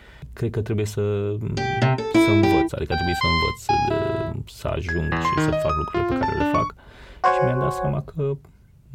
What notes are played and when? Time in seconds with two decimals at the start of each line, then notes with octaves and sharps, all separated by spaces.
1.57 G4
1.82 C3
1.98 A4
2.14 E4
2.43 G4
2.92 G5
3.21 C6
3.69 G#5
3.90 E4
4.89 G#6
5.12 E2
5.25 C6
5.37 D#3
5.53 D#5
5.69 D#6
5.94 F4
6.11 C4
6.23 A5
6.40 D4
6.55 C#6
7.24 F#4 C5 C#5 F#5 G#5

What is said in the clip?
Cred că trebuie să, să învăț, adică trebuie să învăț să, să ajung și să fac lucrurile pe care le fac. Și mi-am dat seama că